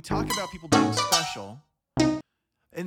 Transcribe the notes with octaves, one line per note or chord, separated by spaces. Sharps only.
G#1
B5 C6
A2 D#3 C#4 F#4 A4
B4 D5
F#5 G5 A#5 D6 E6
C2 D#4